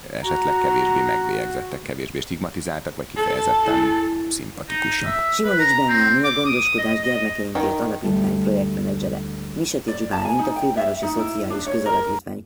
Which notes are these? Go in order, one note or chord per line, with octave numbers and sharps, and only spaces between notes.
F#4 A#5
E2 A4 A5
E4 G#5
D#4
E5
B4
A#5
C4
D6
D#6
D#5
D#5
D#3
D2 G3 A3
D5
A5
G#5
D#4
G5
E5
D#4
E4
D4
C#5
A#4